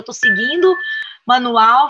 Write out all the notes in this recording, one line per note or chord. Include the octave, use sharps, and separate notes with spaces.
A6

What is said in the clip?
eu tô seguindo manual